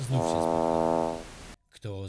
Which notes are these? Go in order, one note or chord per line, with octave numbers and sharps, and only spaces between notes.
E2